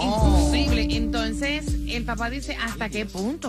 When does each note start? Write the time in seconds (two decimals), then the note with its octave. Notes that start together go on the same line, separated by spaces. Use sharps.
0.22 C2 F3 D4